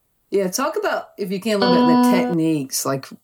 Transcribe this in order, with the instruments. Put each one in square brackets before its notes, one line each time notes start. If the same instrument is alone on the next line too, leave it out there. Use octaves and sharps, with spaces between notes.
[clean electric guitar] B3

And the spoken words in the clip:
Yeah. Talk about, if you can, a little bit the techniques like